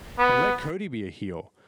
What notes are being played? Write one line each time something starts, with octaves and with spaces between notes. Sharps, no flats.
B3